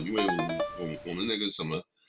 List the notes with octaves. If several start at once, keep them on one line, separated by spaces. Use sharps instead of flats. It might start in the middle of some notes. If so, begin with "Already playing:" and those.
F4
G#5
F4
E4
D5